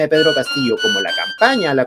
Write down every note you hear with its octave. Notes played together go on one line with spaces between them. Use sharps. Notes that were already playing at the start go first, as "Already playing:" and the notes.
F#6
F6
F#6
G6
F6